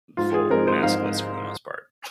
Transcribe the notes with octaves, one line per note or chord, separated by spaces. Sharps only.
G#2 F4
G#4
F3 G#3 C4 A#4
C5
G#2 F5